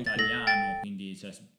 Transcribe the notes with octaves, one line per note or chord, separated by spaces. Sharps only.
A6
A4 A#6
G5 A6